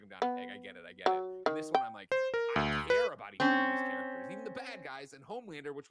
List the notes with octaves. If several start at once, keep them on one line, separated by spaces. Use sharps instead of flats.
B3
F#3
D#3
G5
C5
A#4
D2
B4
C4 C#4